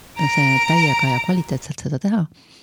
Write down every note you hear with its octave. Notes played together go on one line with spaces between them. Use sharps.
A#5 D7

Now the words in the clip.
see täiega ja kvaliteetselt seda teha,